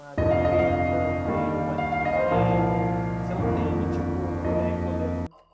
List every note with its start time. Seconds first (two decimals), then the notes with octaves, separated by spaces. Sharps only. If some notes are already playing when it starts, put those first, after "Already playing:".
0.18 G1 F2 C3 D#5
0.31 F5
0.45 D#5
0.59 F5
1.25 D#2 D#3 G3
1.78 F5
1.92 F5
2.05 D#5
2.18 C5
2.31 C2 A#2 F3 A#3 F5
3.39 G1 F2 D#3 A#3
4.44 F2 F3 A#3 D#5